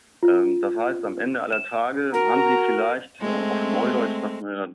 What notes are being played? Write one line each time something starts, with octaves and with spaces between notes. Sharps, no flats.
F4
E7
F#4 A#4 A#5
G#3 A3 C4